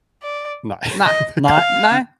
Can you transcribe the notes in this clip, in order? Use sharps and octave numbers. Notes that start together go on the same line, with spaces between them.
D5
D#5
F5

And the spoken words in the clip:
Nei. Nei. Nei, Nei.